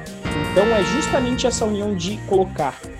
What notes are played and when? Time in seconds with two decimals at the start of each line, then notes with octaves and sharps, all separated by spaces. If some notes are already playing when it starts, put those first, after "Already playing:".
0.25 A#1 D#2 A2 A#4
0.57 A4